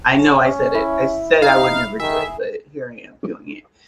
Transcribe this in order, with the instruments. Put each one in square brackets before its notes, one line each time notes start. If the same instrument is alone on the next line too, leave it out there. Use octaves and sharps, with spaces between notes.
[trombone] C#4
[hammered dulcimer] E4
[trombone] D#4 [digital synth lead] F5
[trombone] D#3 [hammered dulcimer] G#4 [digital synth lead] E5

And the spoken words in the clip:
I know I said it. I said I would never do it, but here I am doing it.